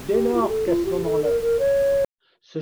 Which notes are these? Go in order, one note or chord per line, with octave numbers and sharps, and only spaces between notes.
G4
F4
G4
A4
F4
G4
A4
A#4
A#4
C#5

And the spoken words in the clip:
dès lors qu'à ce moment-là, ce